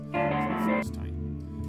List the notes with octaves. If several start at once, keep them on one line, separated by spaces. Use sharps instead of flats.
G2 C#4 D4 F4
D4 C#5 F#5 C6
F3 A3 D#4 E4 G4
A2 G3 C5 G5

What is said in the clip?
for the first time.